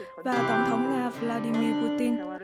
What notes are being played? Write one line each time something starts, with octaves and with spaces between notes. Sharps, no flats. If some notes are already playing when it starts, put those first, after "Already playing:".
Already playing: C5
C3 E3 G3 C4 G4
D3 G3 C4
D4